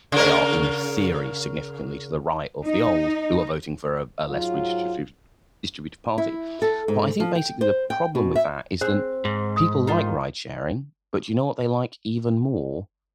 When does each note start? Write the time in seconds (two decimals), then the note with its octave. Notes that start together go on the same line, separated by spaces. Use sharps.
0.12 C#3 A#4
2.66 D#4
4.28 G#2 F#3 F4
6.18 E4
6.62 A4
6.88 G#2
7.20 F3
7.35 G5
7.61 C5
7.90 G5
8.15 B2
8.36 E5
8.81 C4 G#4 C5
9.25 G#2
9.56 D#6
9.87 D#3 F4